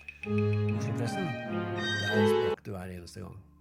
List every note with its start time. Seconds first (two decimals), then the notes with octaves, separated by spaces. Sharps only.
0.23 G#2 G#4
0.72 A#2 C#3 G#3
1.10 D#5 G5
1.43 G#2 B2 F3
1.79 G#2 G6 A#6
2.11 G#3 F#4 G#4 A4 B4